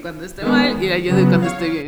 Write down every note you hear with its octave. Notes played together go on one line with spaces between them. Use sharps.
D#3 G#3 B3
C#3 F#3 B3
C#5 F5